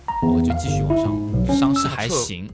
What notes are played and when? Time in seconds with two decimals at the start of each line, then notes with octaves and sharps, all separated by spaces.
0.08 A#5
0.23 E2
0.50 F5
0.67 G1
0.90 E4
1.05 G#2
1.33 B1
1.49 C#4
1.76 E6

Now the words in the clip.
我就继续往上，伤势还行。